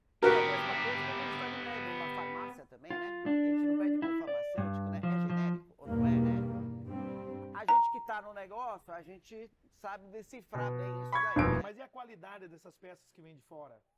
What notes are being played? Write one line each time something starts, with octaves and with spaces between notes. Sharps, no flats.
B3 F#4 G4 A#4
F4
D4
E4
D5
G2
F3
F3
E2 G2 B2 D#3 G3 A#3
G2 G3 C4
A#5
B2
B5 C#6 G#6
D#1 F2 B2 D7